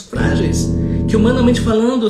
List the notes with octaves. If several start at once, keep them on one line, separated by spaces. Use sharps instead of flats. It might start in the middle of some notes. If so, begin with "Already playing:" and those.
D#1 E2